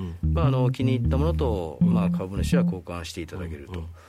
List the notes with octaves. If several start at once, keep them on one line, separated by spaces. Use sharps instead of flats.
D#2
C3
A#2
D#2
F3
D1
F3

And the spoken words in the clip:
うん、まあ、あの気に入ったものと、まあ、株主は交換していただけると。